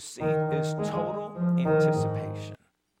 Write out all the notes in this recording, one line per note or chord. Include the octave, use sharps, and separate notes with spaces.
D#3
D#3
G#3
F3
D#3
G#2